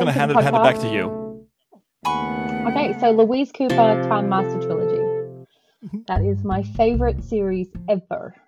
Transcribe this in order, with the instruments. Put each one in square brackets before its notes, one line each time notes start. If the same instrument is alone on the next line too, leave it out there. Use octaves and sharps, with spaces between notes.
[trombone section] B1 C#3 A3
[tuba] D#2 [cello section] C#3 A3 B3 [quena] F#5 [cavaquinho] G#5 B5 C#6
[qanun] C3 F3 A5
[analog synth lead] A4
[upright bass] G2
G#2
D#1
C2
D#1
F3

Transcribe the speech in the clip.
gonna hand it hand it back to you. Okay, so Louise Cooper, Time Master Trilogy. Mhm. That is my favorite series ever